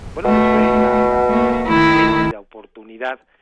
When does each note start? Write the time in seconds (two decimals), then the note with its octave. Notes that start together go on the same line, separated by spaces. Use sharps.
0.25 B2 A3
1.28 A3 A#3
1.66 D#3 A3 E4